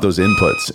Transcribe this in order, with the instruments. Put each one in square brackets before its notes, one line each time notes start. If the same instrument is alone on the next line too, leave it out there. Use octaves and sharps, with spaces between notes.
[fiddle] D#6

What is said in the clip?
those inputs